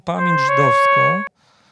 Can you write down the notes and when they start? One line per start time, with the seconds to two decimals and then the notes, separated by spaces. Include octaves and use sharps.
0.17 C5
0.49 C#5